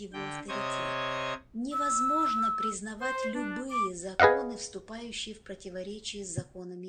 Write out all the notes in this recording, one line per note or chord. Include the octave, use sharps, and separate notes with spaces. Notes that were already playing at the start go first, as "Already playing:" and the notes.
D3 G5
C3 C5 C#5 D#5 D#6 G#6
E6
C5
D4
D6
G#4 B4 D#5 F5 F#5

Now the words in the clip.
Его авторитет– невозможно признавать любые законы, вступающие в противоречие с законами